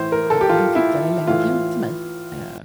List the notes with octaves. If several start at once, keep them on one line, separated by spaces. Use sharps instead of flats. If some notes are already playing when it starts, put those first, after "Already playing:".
Already playing: A2 E3 C5
A#4
A4
G4
F4
E4
A2 E3 F4